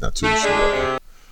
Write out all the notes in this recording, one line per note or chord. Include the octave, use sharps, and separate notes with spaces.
A3
G#3 D4
C3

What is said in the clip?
natürlich nur. Ne?